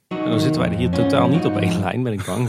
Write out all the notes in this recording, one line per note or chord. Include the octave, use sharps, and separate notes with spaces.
F#3 D#4 F#4
D#3
F2
F2
G#2 C#4 F4
F3
G#2 D#4 F#4
F3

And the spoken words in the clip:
en dan zitten wij er hier totaal niet op één lijn, ben ik bang.